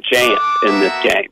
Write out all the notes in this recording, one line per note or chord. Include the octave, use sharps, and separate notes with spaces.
A4 F#5 D6
A#3 B3 F#4 A4 E5